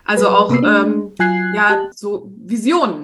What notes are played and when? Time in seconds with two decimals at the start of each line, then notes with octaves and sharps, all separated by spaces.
0.17 F#3 G3 G#4 B4
0.50 C3 A#3 B3 B4 E6 C7
0.62 A3 D4
1.19 F#3 F4 G#5 F#6 G#6 C7
1.69 G4 A5 F#6